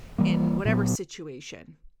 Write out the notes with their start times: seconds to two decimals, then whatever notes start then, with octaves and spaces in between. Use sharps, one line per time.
0.18 E3 G3 A#3
0.65 A#2 F#3 B3